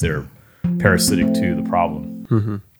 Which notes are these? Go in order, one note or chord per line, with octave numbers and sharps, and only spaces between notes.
F3
A3
C4
A3